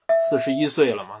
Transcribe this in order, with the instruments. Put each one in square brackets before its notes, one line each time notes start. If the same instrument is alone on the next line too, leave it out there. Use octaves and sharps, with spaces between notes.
[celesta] E5